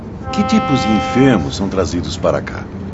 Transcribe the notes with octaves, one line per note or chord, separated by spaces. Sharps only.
C4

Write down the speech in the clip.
Que tipos de enfermos são trazidos para cá?